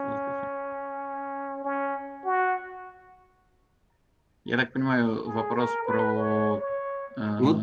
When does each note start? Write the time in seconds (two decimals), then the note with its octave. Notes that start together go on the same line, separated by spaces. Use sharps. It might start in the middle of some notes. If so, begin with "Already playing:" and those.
Already playing: C#4
1.65 C#4
2.25 F#4
5.26 G#4
5.56 A#4
5.86 B4
6.16 C#5
6.61 C#5